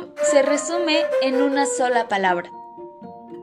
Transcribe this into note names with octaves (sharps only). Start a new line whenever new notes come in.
D5
D#5
D5
D5
C5
B4
C5
B4
B4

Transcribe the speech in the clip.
resume en una sola palabra.